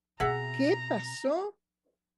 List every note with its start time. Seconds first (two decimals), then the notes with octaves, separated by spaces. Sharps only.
0.20 B2 C4 G#4 E5 F#5 A#5